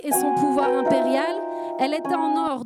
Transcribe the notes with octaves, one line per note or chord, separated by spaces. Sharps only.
C4 F#4 F#5 G#5
B4 G5 A#5
D#4 F4 C5 E5
C#4 G#5